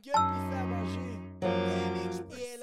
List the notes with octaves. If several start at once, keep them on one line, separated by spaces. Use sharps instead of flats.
F#2 D#4 A5 E6
F#2 F3 F#3 A#3 D6